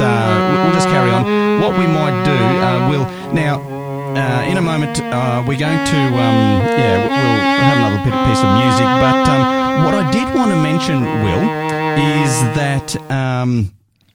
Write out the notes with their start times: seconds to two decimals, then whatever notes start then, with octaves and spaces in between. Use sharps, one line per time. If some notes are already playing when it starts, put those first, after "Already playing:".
Already playing: G#3
0.25 F#3
1.23 G#3
1.72 F#3
3.20 C#3
3.68 C#3
4.67 A#3
5.64 C#4
6.12 C4
6.62 A#3
7.11 C#4
8.09 C4
10.04 C4
11.03 D#3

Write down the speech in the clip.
uh, we'll just carry on. What we might do, uh, we'll now. Uh, in a moment, uh, we're going to, um, yeah, we- we'll have another bit, piece of music. But um, what I did want to mention, Will, is that um,